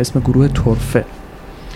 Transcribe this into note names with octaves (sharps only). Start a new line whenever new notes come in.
F1 G2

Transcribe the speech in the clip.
اسم گروه ترفه.